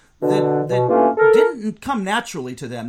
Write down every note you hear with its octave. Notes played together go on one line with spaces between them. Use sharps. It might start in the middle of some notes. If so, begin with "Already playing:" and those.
B2 D3 D4
B2
G2 E3 A3 A#3 C#4 F4
A4 A#4